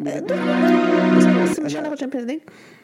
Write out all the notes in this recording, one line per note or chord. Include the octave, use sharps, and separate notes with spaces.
F#3 B3 D#4 F4